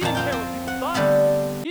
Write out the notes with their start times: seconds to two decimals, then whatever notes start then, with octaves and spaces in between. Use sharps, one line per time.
0.01 F2 A#2 F3 A5
0.15 C4 F4 G5
0.32 C4
0.67 F#5
0.94 D3 G3 A3 B3 A4